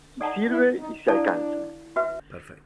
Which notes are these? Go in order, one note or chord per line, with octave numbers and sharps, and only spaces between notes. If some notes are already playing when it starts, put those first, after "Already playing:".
D#4 A4 D5 F#5 A5
E4
D#4
D4 E4 A4 D5 F5 A5
F#4 B4 E5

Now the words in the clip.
Si sirve y se alcanza. Perfecto.